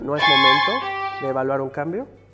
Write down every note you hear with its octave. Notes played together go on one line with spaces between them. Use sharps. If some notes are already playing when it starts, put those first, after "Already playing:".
G#5 C6 C#6 A6
G4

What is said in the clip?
¿No es momento de evaluar un cambio?